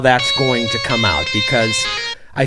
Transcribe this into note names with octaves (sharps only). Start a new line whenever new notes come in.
C#5
C5
C5
C5
G#4
A#4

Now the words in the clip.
that's going to come out because I